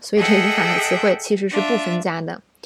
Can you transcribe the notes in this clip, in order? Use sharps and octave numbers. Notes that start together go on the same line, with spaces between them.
G#4 A4 D#5 E5 F#5 G5
D4 F4 E5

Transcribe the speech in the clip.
所以这个语法和词汇其实是不分家的。